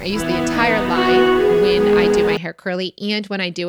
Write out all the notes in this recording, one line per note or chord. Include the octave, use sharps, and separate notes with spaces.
E3 B3 E4
D#4
F#4
G#4
D#3 G#3 B3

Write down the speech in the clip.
I use the entire line when I do my hair curly and when I do